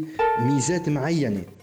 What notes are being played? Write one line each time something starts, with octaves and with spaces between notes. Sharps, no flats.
A4 A#4 A5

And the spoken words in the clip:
بميزات معينة